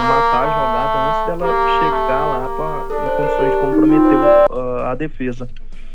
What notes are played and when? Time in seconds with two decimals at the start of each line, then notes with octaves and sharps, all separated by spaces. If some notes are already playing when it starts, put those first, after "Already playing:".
Already playing: A#3
0.08 A#4
0.42 A3
1.41 A#3 G4
1.91 A3
2.40 A#3
2.90 D4 A4
3.06 C5
3.23 A#4
3.39 G4
3.72 D#4
3.89 C4 F4
4.05 C5
4.22 D5